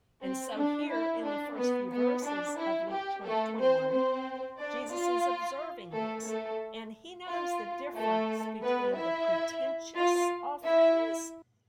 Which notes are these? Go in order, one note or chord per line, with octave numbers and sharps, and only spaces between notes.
C4
D4
E4
D4
B3
B3
D4
E4
G4
A3 A4
C4 C5
C4 C5
D4 D5
F4 F5
A3 A4
A3 A4
F4
A3 A4
B3 B4
E4 E5
F4 F5
E4 E5